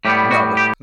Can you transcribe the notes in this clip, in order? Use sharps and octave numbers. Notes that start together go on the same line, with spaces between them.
A2 G3 B3 G4
F#4
G4